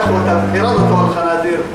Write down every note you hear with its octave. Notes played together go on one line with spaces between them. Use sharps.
G2
A#2 F3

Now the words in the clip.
إخوة القردة والخنازير